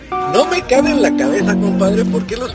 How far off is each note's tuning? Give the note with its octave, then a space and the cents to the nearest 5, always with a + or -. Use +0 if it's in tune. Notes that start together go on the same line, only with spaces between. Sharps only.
F#4 +0 F#5 +0 D6 +0
B3 +0 D4 +0
F#3 +0 A#3 +0 E4 +0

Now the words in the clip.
No me cabe en la cabeza, compadre, por qué los